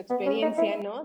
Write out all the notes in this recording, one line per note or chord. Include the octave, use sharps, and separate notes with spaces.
B3
C#4
D#4
E4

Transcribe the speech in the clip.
experiencia, ¿no?